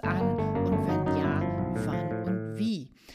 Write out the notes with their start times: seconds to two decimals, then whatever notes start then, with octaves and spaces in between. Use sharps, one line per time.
0.03 G1 A3
0.21 G1 A#3
0.38 G1 A3
0.55 F#2 A#3
0.72 G1 A3
0.89 F#3 D#4
1.06 F#2 D#4
1.24 G1 E4
1.41 F3
1.58 B1
1.76 A2
1.93 F3
2.11 A2
2.27 A2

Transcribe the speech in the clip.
an und wenn ja, wann und wie?